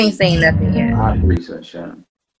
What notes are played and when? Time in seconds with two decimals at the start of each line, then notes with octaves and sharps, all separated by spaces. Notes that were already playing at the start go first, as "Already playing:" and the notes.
0.22 E3
0.35 D2
0.48 G2
0.62 F#3
0.75 A#3
0.88 A1
1.03 C#2
1.17 E2